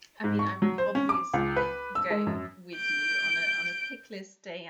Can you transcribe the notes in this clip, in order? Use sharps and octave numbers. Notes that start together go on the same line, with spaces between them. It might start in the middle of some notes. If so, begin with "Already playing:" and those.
G#2
C#6
F#3
C5
C#4
D6
C#2
B4
E6
G#3
F#2
G6 D7